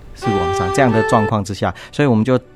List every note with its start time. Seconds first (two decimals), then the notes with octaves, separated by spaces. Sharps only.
0.22 G4
0.91 A4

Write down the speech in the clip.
是往上这样的状况之下，所以我们就